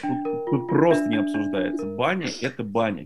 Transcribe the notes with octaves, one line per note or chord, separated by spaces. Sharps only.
D4 G5
A#4
F4
F4
D4 E5
D4
D4
D4
A#4